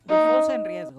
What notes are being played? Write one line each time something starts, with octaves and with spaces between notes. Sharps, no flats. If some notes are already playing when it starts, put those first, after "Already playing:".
D#4